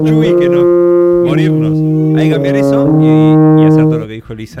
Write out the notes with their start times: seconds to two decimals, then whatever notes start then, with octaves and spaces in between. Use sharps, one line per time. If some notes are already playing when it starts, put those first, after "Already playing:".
Already playing: D#3
0.23 F3
1.28 D#3
2.32 C#3
2.85 D#3